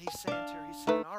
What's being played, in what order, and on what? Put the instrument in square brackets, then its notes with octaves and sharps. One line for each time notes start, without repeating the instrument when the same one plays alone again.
[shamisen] G#5
[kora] D4 F5 [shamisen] D5
[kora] A3 [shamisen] D#4 B4